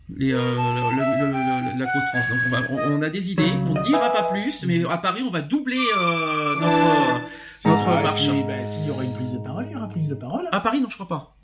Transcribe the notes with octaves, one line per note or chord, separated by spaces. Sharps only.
A#4
A5
E5
G5
F#5
G#6
D#5
C#2 C#3 F#3
D#5
B4 E5 G#5
D6
E3 D4 A5
G#2 A#5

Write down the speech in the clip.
Les, euh, le, le- le- la cause trans. Donc on va, on, on a des idées. On ne dira pas plus, mais Mhm. à Paris, on va doubler euh, notre. c'est notre ça marche. et puis bah, s'il y aura une prise de parole il y aura prise de parole À Paris, non, je crois pas.